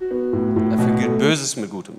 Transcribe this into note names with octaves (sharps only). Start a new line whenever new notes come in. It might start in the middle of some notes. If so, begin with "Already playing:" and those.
Already playing: F#4
B3
A2
A2
B2
A3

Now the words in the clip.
er vergilt Böses mit Gutem.